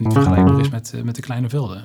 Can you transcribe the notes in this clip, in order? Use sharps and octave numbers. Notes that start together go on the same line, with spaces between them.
A2
C#3
F#2
F#2
C#3